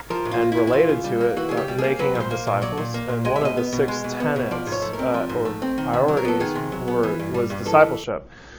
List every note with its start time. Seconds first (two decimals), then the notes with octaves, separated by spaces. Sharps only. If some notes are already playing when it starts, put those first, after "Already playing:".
0.10 F3 A#4
0.25 A2
0.31 F4
0.42 A#3
0.52 E4
0.57 A2
0.67 E4
0.73 E3 F4
0.89 C#3
1.04 G3
1.21 A#3
1.37 E3 F#4
1.49 C#3 G#4
1.57 G4
1.68 G3
1.78 G#4
1.84 A#3
1.99 F#3 B4
2.15 A#2
2.20 C5
2.31 A#3
2.47 A#2
2.62 F#3 D5
2.77 A#2
2.94 A#3
3.09 A#2
3.25 G#3 D#5
3.36 E5
3.41 B2 D#5
3.57 B3
3.73 B2
3.88 G#3
4.04 B2
4.20 B3
4.36 B2
4.51 F3 D5
4.67 G#2
4.72 C#5
4.82 A3
4.93 A#4
4.99 C4
5.14 F3
5.29 G#2
5.45 A3
5.62 C4
5.78 D#3
5.93 C3
6.08 F#3
6.17 A#4
6.25 B3 A4
6.40 D#3 G#4
6.55 C3
6.72 F#3
6.88 B3
7.03 E3
7.19 G2
7.34 G3
7.50 G2
7.66 E3 A4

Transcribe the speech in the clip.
and related to it, uh, making of disciples. And one of the six tenets uh, or priorities were, was discipleship.